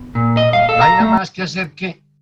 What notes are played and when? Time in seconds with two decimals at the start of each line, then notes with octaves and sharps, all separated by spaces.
0.15 A#2
0.37 D#5
0.53 F5
0.69 A4
0.81 A#5
1.00 A3